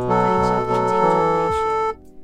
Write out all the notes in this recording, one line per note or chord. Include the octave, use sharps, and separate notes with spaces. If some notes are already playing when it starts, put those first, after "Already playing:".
Already playing: B2
F#3 A4
B2
F#3
E3